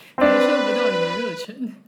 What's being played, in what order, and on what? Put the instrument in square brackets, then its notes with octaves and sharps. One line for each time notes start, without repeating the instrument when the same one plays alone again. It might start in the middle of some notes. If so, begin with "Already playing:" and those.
[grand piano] C4 D4 [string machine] B4